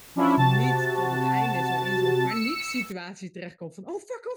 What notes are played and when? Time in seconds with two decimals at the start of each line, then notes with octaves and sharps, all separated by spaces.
0.15 F3 C#4 D4 E4 F4
0.37 C3 F#4 A5 A6
2.27 E6 C#7